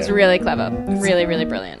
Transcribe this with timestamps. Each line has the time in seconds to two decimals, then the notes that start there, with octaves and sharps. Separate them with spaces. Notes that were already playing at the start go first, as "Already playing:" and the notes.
Already playing: B3
0.08 F#3
0.24 D#4
0.40 A#3
0.56 A#2
0.72 B3
0.87 G3
1.04 F3
1.19 D#4
1.35 A#3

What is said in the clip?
It's really clever. Really, really brilliant.